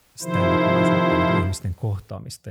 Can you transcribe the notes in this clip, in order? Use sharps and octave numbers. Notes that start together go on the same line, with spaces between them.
C3 D#3 F3 E4 C5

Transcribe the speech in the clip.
stand-up-maisuutta, niin kuin ihmisten kohtaamista.